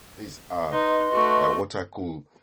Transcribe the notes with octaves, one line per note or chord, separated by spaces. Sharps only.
D#4 B4 D#5 C6
A3 F#4